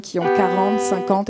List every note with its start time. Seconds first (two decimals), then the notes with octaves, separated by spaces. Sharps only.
0.21 B3 G4 F#5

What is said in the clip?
qui ont 40, 50